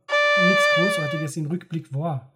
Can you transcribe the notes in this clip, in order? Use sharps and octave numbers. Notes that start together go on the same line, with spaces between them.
D5